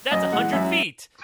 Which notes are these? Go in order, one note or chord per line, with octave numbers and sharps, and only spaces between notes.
F#2 D#5
E3 G#3 F#5
F#2 E5